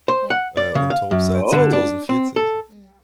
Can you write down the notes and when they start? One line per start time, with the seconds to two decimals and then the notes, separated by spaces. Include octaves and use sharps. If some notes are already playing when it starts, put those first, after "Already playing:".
0.08 C5
0.30 F#5
0.57 D5
0.75 C#3
0.90 F5
1.11 F#2
1.52 D3
1.73 D4
2.09 C4
2.36 A4